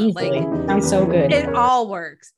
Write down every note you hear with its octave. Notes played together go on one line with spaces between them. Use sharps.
E3 G4 A#4
C#3 E4 G#4
E2 D#4 G4
C#3 G4 A#4
E2 B4
E3 C#5
G#4 B4
C#3
E2
B4
A#4 C#5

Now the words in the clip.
easily. Like Sounds so good. it all works.